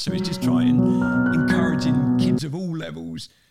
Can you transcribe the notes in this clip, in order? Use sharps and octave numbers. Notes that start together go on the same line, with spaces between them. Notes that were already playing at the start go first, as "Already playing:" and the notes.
F#3
B2
F#3
F6
B2
F#6
F#3 G#6
B2
F#3